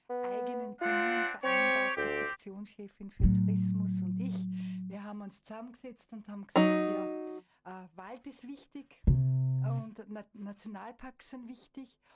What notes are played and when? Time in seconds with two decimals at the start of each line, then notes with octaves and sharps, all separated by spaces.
0.10 B3
0.81 C4 D4 F4 F#5
1.44 C4 G4 C#5
1.97 D2 C4 G4
3.20 A2 F#3
6.56 F#3 D#4
9.07 C3